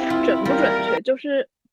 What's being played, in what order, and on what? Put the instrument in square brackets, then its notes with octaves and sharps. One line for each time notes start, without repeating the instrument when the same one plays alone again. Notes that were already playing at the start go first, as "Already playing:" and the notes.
Already playing: [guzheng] A#3 C4 G4 [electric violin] E4
[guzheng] F4
[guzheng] G3 [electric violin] A#4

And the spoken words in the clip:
准不准确，就是